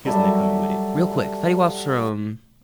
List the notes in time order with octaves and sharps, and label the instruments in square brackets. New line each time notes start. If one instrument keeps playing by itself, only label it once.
[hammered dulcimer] F#3 G3 A4 E5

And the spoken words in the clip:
his neck coming with it. Real quick, Fetty Wap's from